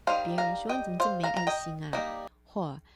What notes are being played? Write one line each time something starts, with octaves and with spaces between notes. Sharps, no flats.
D#3 G3 D#4 C5 F5
F5 A#5
D#5 G5
C5 F5
F5 A#5
A#5
D#5 G5
G3 A#3 D#4